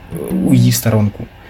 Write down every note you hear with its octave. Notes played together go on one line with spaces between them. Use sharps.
E3
F3
F#3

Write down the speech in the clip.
уйди в сторонку,